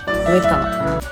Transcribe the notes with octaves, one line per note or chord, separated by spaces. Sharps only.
A2 F#3 D5
E5
E5
C#3 E3